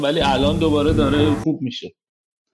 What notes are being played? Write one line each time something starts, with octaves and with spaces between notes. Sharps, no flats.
G2
G2
A2
G2
A2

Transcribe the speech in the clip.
ولی الان دوباره داره خوب میشه.